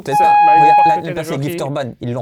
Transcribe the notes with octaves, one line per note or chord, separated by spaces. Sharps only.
G#5